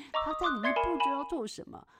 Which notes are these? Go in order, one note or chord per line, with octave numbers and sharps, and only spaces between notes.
D#5 A#5 C#6 D6 E6
D#6
C6 D6 D#6 F#6
D5 E5 C6 G#6 C7 C#7
A#4 G#5 B5 E7
G#5 B5 E7 F#7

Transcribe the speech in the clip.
它在里面不知道做什么。